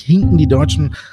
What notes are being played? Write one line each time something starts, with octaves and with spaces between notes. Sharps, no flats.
E2 G#2 C4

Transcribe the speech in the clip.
hinken die Deutschen